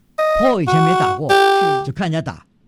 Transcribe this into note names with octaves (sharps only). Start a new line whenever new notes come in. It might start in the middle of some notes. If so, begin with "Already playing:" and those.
D#5
F#4
G4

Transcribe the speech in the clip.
，Paul 以前没打过，是。就看人家打